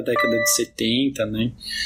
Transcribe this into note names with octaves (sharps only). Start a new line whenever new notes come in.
D5 B6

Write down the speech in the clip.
década de 70, né?